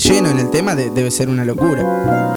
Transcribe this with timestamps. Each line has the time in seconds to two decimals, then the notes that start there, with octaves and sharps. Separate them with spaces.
0.05 B3 D4 F#4 G#4
1.58 C#4 C5
1.80 F#3 F4 B4
2.04 B2 D#4 F5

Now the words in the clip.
lleno en el tema de- debe ser una locura.